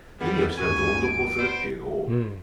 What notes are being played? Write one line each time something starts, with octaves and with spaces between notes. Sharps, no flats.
F2 G3 B3 G#4 F#5 B5
C#2 F#2 G#5 C#6
D7
B3 C5 D5